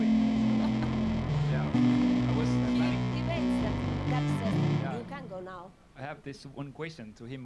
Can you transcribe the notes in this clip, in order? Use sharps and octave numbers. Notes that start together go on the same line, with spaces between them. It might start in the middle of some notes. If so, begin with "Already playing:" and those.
Already playing: A3 C4
B1
B1
B2
E1
E1
D3
D2
B2 B3 D4
B1
B1
B2
B2
B1
B1
B2
G1
G1
D3
G2
G3
A2 D3 F3